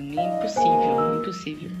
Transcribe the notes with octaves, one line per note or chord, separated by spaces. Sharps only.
D4 E4 D#5 F5
B2 G#3 A#3 C5 G#5
E6